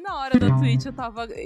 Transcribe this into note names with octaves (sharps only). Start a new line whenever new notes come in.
B3
G2
C3